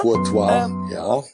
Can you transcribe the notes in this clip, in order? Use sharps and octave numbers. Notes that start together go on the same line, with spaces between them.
F#2 B3 C6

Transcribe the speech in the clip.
Courtois äh, ja.